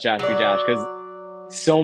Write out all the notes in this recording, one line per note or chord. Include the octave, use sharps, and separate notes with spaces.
F#3 D5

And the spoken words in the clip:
Josh be Josh because so